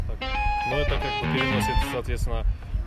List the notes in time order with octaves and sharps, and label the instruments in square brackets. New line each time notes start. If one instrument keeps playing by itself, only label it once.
[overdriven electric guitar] C4
G#5
G#5
D5
F#2
G#4
D#2
C4
G#2
A5
C#3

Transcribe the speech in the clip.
так. Но это как бы переносит, соответственно,